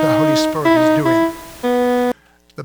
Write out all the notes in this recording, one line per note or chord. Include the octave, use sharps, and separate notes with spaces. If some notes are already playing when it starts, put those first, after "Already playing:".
Already playing: D#4
E4
D#4
E4
B3